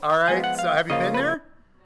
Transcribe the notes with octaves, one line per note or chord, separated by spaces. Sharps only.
F3 G#3 B3 F4 G#5
F#5
F5
C#3 F3 A#3 F4 D#5
B4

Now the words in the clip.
All right. So have you been there?